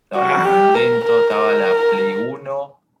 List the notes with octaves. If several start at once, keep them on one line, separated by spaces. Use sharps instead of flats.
F#4
G4
A#4
A#4
A#4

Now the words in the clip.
Estaba ah. Nintendo, estaba la Play 1,